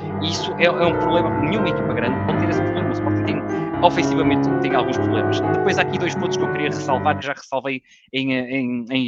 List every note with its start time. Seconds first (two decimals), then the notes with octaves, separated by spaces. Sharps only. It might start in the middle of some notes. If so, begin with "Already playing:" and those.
Already playing: G1 D#3 G#4
0.10 G2
0.34 G1
0.59 F#3 C5
0.70 B4
0.82 B1 A#4
0.93 A4 B4
1.07 A2
1.31 B1
1.55 D3 A#4 C5
1.80 G#1
2.04 G2
2.29 G#1
2.52 F3 G4
2.77 G#1
3.01 G#2
3.25 G#1
3.49 E3 G4
3.74 C#2
3.98 C#3
4.22 C#2
4.46 F3 F#4
4.70 A1 G4
4.94 G#2 G4
5.10 F#4
5.18 A1
5.27 G4
5.43 D#3 F#4 G#4
5.67 F#1
5.91 F#2
6.16 F#3
6.40 D3 F#4
6.64 G#1
6.88 G2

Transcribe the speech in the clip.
E isso é, é, um problema. Nenhuma equipa grande pode ter esse problema. O Sporting tem, ofensivamente, tem alguns problemas. Depois há aqui dois pontos que eu queria ressalvar, que já ressalvei em, em, em